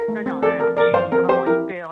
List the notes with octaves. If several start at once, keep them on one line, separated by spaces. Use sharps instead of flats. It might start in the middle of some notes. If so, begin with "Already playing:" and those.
Already playing: A#4
A3
C4
A4 D5
A4 A#4
A#4 D5
C5 F5
C4 A#4
G4 C5
E4 A#4